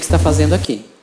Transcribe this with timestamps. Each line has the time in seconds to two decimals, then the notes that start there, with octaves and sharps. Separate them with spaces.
0.10 F2
0.27 F#2